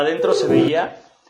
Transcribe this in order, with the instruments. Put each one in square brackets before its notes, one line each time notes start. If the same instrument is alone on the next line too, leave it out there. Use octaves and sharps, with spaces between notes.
[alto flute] B4
A4
G4
F#4
[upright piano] B2 F#3 C4 [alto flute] E4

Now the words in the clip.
adentro se veía